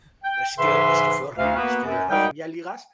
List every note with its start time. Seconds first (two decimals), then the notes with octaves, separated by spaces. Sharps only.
0.23 G5
0.58 G#2 C#3 E3 B4 E5 C6
1.37 D2 F5
1.56 A#3 B3 F#4 B4
1.84 F#2
2.10 C2 G3 G#3 D#4 F#4 G5